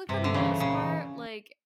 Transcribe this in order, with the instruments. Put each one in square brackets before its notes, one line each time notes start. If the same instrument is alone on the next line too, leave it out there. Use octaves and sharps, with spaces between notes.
[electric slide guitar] G2 [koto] C3
[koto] D3
[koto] C#3 [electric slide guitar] E3
[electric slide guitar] A#2 [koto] C#3